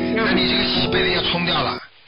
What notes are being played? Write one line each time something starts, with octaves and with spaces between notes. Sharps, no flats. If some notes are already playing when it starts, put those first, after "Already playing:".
Already playing: E2 B2 F#3 E4
E2 B2 F#3
E2 B2 F#3 F#4
A4
F#4
F#4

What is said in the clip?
嗯。那你这个喜被人家冲掉了。